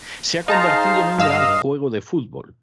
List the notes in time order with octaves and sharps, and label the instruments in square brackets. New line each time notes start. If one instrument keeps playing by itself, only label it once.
[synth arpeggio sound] D#4 A5 A#5 [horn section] G#4 C5 F5
[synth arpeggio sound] G2 F5 E6 [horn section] D#5